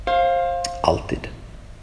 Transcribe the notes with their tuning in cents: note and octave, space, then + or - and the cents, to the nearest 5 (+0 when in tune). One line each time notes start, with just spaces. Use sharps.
C5 +30 F5 +0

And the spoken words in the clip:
Alltid.